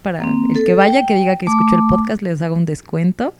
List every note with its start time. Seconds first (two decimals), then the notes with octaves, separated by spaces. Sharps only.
0.20 A#3 C4
0.56 A4
0.81 G5
1.47 A3 A5 D6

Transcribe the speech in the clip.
Para el que vaya, que diga que escuchó el podcast, les hago un descuento.